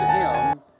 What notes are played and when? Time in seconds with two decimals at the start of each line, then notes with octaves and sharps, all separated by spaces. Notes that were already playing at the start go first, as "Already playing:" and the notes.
Already playing: D#2 F#5 G#5
0.09 A5
0.34 G#5